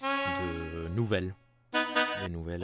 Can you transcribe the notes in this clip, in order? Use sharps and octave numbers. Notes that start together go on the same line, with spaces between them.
C#4
B3 D#4
B3 D#4